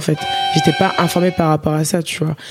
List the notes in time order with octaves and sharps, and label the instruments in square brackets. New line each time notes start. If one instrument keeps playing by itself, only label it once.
[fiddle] F#4 C#5 [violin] G5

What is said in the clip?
fait. J'étais pas informée par rapport à ça tu vois.